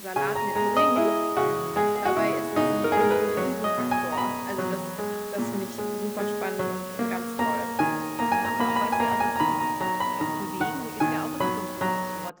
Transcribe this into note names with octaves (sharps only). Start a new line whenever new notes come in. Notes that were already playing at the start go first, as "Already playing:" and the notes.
C#3 G#5
A#5
G#3 A#5
D#5
G#3 E4
C#3 F#4
G#3 G#4
G#4
F#4
C#3 E4
C#3 D#4
A#4
G#4
G#3 A#4
B4
F#3 C#5
D#5
B2
G#5
A#5
B2 B5
F#3
G#3
A#2
G#3
G#3
F#3
A#3
A#3 A#5
D#3 G#5
A#3 A#5
G#5
A#5
A#3 B5
A#5
B5
G#5
A#3 A#5
A#5
G#5
A#5
D#3 B5
A#5
F#3 A#5
B5
D#3 A#5
D#3 F#5
D#3 G#5
F#3 B5
F#3 A#5